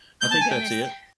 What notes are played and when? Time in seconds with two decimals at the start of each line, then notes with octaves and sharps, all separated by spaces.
0.21 G6
0.31 A5
0.41 G#5
0.51 G5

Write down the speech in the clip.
I oh, think goodness. that's it.